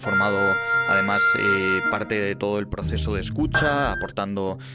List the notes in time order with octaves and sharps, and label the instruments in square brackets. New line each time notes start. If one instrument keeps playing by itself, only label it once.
[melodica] A#4 F5
[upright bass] D#2 C3
A2
B2 D#3
[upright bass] C#2 C3 [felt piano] G6
[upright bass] F4